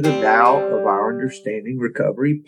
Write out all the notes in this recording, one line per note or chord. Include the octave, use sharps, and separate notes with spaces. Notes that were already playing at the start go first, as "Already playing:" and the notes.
G3 C4
G3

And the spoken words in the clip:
the Tao of Our Understanding Recovery